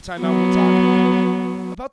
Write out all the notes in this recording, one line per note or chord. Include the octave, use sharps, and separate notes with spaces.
F#3 B3